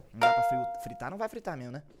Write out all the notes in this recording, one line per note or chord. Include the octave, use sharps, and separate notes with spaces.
A#4 F5